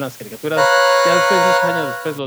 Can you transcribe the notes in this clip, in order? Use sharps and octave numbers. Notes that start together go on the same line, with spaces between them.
B4 C#5 F5 A#5 F#6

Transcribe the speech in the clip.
las caricaturas. Ya después, muchos años después lo